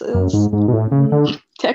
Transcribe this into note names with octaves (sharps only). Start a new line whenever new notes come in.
F#2
G#2
G#2
B2
A2
C#3
D3